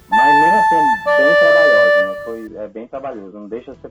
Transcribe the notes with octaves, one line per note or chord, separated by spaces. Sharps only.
A5
D5